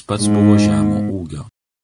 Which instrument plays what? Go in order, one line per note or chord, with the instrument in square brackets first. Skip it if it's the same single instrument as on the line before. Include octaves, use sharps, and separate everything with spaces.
[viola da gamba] G#2